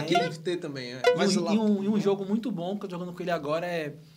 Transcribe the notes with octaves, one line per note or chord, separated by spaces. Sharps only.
F5
B4 F5